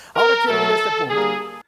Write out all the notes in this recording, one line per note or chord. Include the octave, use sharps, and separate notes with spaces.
A#4
B2 F#3 A3 A4
D3 G3 A#3 G#4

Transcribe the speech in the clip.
Ahora quiero ir a este punto.